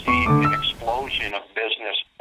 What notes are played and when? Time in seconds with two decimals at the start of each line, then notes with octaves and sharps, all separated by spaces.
0.08 E2 C#6
0.26 D3 A3 D6
0.45 E6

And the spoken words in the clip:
seen an explosion of business